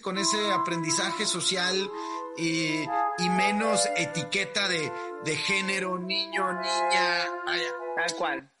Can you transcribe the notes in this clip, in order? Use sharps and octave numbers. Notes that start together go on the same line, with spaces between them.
E4 C6 E6
E4 C6 E6
E4
F4 E6
F6
D4 E6
F6
E6
D4 F6
C6 E6
G#4
B5
E4 A5 C6
B4
C5
E4
G#4 F5 A5
G#4
A5
B4 E5 G#5
B4 D5 F5
D4
B4
B4
F4
A4 F5 A5
D4
D4 A5 C6
C5
E4
E4
F4 G#5 B5
C5 E5 G#5
F4
F4
F4
B4
B4 E5 G#5
E4 E5